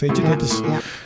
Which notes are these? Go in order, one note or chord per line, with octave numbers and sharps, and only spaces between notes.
A2 C3
A#2
A#2
A2
A#2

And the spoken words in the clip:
Weet je, ja. dat is. Ja.